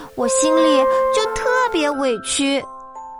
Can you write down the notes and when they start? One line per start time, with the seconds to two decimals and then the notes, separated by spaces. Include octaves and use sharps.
0.21 C5
1.20 A4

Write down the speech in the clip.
我心里就特别委屈。